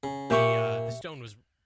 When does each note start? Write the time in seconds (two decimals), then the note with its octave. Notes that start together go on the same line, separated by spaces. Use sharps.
0.03 C#3
0.30 A#2 A#3 G4 E5 C#6